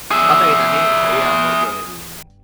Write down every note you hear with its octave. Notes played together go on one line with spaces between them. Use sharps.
G#4 E5